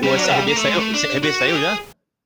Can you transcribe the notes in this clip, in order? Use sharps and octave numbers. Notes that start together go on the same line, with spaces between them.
G3
F#3
G3
A#3
A3
G#3
A3
D4
F#4
G4
G#4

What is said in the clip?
O, o CRB saiu, o CRB saiu já?